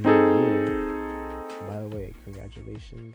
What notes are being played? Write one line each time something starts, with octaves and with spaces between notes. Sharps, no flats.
C4 D#4 G#4 A4